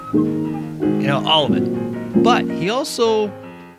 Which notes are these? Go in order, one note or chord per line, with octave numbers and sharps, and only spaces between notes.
D#3 A#3 D#4 G#4
D#3 G#3 D#4 F#4
A#2 F#3 C4 F#4
F3 A#3 C#4 F4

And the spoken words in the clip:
You know, all of it. But he also